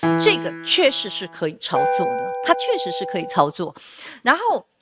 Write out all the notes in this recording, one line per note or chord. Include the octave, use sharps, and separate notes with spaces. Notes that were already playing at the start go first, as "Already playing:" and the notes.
E3
B4 G5